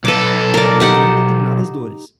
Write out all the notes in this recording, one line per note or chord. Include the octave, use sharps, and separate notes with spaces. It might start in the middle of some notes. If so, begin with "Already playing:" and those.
B1 A4 B4 D6
A#4 D5
D#4 G4 F#5